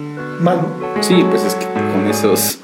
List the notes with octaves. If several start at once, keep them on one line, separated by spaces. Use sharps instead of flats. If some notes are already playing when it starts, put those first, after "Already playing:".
Already playing: D3
B3 F#4 B4
B3 F#4 B4
F#4 A4 C#5 F#5 A5
G#3
F#3 F#4 A4 C#5 F#5 A5
F#4 A4 C#5 F#5 A5
G#2 F#4 A4 C#5 F#5 A5
G#4 D5 G#5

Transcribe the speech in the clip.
mal. ¿no? Sí, pues es que con esos.